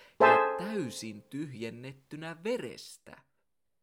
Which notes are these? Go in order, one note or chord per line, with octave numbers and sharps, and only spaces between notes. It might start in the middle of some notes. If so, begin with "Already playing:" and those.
G#4 A4 C5 E5 G#5 A5